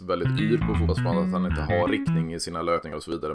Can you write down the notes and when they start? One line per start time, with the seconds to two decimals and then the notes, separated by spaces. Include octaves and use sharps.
0.25 C3
0.38 D#3
0.61 A1
0.77 E2
0.97 B2
1.12 F#3
1.50 D2
1.69 G2
1.87 C#4
2.07 E3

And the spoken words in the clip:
väldigt yr på fotbollsplanen, att han inte har riktning i sina löpningar och så vidare.